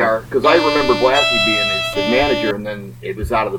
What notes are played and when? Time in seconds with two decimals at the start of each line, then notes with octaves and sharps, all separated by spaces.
0.43 D4
1.14 E5
1.94 D4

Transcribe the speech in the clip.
are. Because I remember Blassie being his, his manager, and then it was out of the